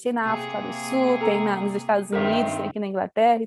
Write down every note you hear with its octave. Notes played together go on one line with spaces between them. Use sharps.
C3 A#3 G#4
A4 A#5
G2 D#3 C4 A#4 C5 E5